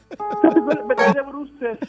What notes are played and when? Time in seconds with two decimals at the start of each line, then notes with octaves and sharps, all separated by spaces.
0.19 G#4
0.97 F#3 A3 A#4 C#5 G5